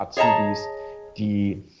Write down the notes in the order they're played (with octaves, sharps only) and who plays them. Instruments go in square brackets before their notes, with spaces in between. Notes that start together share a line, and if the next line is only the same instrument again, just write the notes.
[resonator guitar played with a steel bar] G#4 C#5 D#5 A5 A#5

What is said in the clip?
Azubis, die